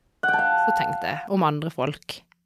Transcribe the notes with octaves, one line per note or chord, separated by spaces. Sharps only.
F#5
G5
A5
F5